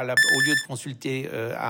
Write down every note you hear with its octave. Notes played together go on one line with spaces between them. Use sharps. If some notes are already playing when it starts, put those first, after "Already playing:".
A6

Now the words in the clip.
au lieu de consulter